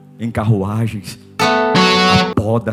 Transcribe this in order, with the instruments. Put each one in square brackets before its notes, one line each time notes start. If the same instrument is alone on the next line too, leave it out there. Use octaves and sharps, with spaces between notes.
[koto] A3 B3 A4
[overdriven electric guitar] F#3 F#4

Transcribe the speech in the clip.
em, carruagens, a poda